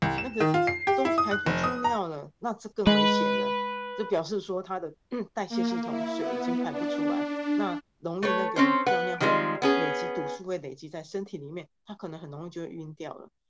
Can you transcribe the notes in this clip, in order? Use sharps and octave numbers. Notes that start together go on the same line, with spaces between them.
C2
E7
D#3
F4
C7
G4
E4
D#6
F#6
F1
D#6
A#5
G#3 B4
A#3
E4
B3
D4
A3 B4 C#5
C4 C#4 C5
B3 B4 F#5
D#3 F3 G3 G#3 C4
B3 C#4 G#4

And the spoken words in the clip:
那个都排不出尿了，那这更危险了。这表示说他的代谢系统水已经排不出来，那容易那个尿尿会累积毒素，会累积在身体里面，他可能很容易就会晕掉了。